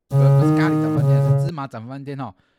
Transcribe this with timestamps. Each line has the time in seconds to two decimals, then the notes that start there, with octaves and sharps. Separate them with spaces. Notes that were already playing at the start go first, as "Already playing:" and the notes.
0.12 C#3
0.42 D#3
1.01 C#3